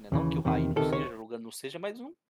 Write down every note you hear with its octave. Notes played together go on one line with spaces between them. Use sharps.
D#2 C#3 E3
E2 C3 D#3
C#2 C3 D#3 A4
C#5